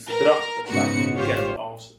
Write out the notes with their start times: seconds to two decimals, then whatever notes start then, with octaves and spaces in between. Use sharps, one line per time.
0.10 A#4
0.70 G#2 C#3 B3 D#4 F#4 C#7
1.16 G#1 F4 G4 C5 C#5